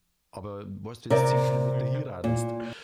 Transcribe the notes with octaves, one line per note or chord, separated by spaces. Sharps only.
C3 A#4 D5 E5
A#2